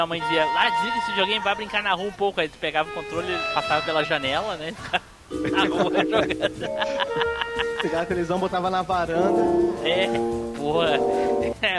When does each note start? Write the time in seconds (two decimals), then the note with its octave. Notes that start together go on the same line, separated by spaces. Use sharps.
0.19 A#4 F5 A#5
2.84 G#4
3.30 E5
3.62 E5
5.30 D4 D#4 F#4 A4 B4
6.64 A3 C#5 D#5
7.09 A#4
9.14 G#2 D#3 F#3 A3 F4
9.65 A#2
10.77 C2 G2 A#2 A#3 B3